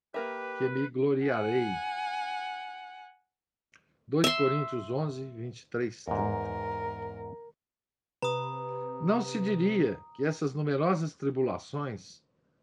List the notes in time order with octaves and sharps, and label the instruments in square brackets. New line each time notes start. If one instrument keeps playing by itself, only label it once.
[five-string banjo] A#3 A#4 E5 [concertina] G4 [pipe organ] B4
[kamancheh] F#5 G#5
[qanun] E5 C6
[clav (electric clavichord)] E2 G#2 [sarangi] A#4
[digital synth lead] C3 [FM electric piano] B4 [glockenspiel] A#5 D#6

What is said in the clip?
que me gloriarei. 2 Coríntios 11, 23, 30. Não se diria que essas numerosas tribulações